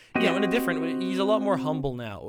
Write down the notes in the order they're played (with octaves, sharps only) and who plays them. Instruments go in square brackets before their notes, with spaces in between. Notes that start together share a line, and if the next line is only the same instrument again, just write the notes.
[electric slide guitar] C4 F#4 G4 D#5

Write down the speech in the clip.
you Yeah. know, in a different way, he's a lot more humble now.